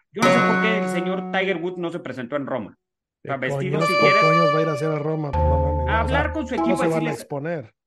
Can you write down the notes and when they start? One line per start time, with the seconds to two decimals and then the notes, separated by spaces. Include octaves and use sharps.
0.22 F#3 C#5
3.81 D5
5.33 D#2 C5 A5
6.58 E4 G#5 C6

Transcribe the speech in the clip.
Yo no sé por qué el señor Tiger Woods no se presentó en Roma. vestido si quieres. coños va a ir a hacer a Roma? Pues no mames. A hablar con su equipo. No se van a exponer.